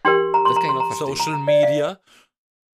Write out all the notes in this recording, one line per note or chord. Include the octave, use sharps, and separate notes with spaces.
D4 G4 A#4 C6
A#5
C6
A#5
C6
A#5
A#5
A#5
D5
F5